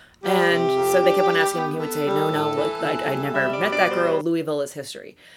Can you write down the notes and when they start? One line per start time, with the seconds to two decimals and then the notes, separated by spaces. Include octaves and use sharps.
0.23 G3 G4
0.49 C3
0.74 F2
1.01 D4
1.26 G3
1.52 B3
1.78 B3 A4
2.05 G3
2.30 A2
2.56 E3
2.82 E3
3.07 G3
3.33 G3 E5
3.52 D5
3.60 B2
3.72 D5
3.85 G3
3.91 C5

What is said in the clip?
And so they kept on asking him, and he would say, "No, no, like I, I never met that girl. Louisville is history.